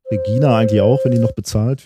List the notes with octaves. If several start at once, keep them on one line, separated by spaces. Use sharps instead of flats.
C5